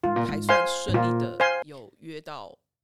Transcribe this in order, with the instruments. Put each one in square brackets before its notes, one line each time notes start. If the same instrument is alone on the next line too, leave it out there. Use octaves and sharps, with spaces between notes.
[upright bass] G#2 [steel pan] F4
[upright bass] A#2
G#2
[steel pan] C5 F5 G#5 C6
[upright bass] G#2
[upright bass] A#2 [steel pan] F4
[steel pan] C5 F5 G#5 C6